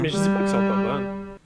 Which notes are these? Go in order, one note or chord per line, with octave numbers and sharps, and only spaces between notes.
G3